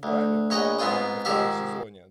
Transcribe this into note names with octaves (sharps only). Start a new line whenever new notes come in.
D2
A#1 C#5 D#5 F#5 G5
G#2 B3 C4 F4 G5 D#6
G#2 D#3 F3 G4 E5 F5